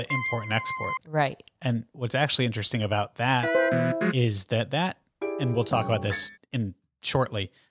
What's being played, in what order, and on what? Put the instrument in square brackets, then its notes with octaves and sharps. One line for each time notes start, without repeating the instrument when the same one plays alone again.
[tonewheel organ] C6
[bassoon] E4 [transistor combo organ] B4
[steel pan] C5
[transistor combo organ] B2 E3
F3 F#3 G#3
[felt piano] E4 G4 G#4 D5 D7
E1 F#2 G5 C#6
G#6 A6 C#7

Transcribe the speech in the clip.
the, the import and export. right. And what's actually interesting about that is that that, and we'll talk about this in shortly,